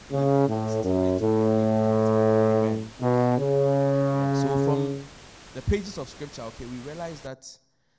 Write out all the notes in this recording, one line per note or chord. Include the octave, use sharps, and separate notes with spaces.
C#3
A2
F#2
A2
B2
C#3